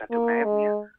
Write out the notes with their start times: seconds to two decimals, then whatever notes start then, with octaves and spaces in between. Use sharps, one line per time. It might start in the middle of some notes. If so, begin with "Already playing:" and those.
0.11 A#3
0.44 G#3